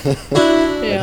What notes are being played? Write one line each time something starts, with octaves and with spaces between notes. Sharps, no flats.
D4 E4 F#4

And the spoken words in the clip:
ja.